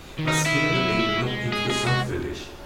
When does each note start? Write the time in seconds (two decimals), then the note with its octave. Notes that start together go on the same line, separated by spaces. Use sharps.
0.19 D#3
0.28 D#4
0.45 D#3 E4
0.72 F#3
0.99 A3
1.08 G#3
1.17 F#3
1.27 G#3
1.52 G#4
1.70 G#4
1.87 F#4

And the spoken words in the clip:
Was wäre denn noch interessant für dich?